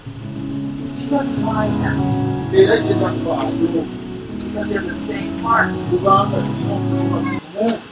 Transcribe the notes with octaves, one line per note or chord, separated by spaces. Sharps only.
C#3
G#3 C#4 E4
C#3
G#3 C#4 E4
B2
A3 C#4
B2
A3 C#4
E2
C#3 G#3
E2
C#3 G#3
C#3
F#3 C#4 F#4
C#3
F#3 C#4 F#4
A2
F#3 B3 D#4 F#4
A2
F#3 B3 D#4 F#4
B2
A3 C#4 E4
B2
A3 C#4 E4
B2
F#3 A3
B2
F#3 A3
E2
B2 G#3 D#4
E2
B2 G#3 D#4
E3
G#3 C#4 E4
E3
G#3 C#4 E4
F#2
D#3 F#3
F#2
D#3 F#3
C#3
G#3 B3
C#3
G#3 B3
A2
F#3 C#4
A2
F#3 C#4
G#2
F#3 C#4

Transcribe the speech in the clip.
She doesn't mind that. Era gye tafaayo. Because we have the same heart, kubanga tulina omutima gumu.